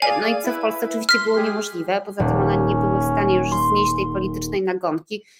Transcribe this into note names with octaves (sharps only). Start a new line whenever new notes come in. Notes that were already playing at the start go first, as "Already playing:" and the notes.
G#4 D5 F5 G#5
E4 B4
C6 F6 B6
G#3 G4 G#4
D#1 C#4
C6